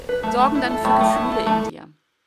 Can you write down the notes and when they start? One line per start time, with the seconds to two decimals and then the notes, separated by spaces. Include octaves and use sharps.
0.09 B4
0.23 A3
0.39 A3
0.55 E4
0.70 A4
0.85 A2 A3
1.01 A3
1.16 E4
1.32 A4
1.46 A3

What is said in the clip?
sorgen dann für Gefühle in dir.